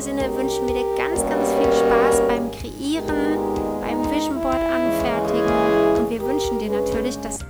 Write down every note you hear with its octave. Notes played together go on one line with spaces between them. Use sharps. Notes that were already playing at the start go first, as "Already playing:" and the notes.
Already playing: B2 G#3 C#4
G4 A#4
B2 G3 A#3 C#4
A#4 C#5
A#2 G#3 B3 D#4 G4 A#4
D#4
E4
C#3 E3 G#3
E4 G#4
G4 A#4
C#3 G#3 C#4 G#4 B4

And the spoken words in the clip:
Sinne wünschen wir dir ganz, ganz viel Spaß beim Kreieren, beim Vision Board anfertigen und wir wünschen dir natürlich, dass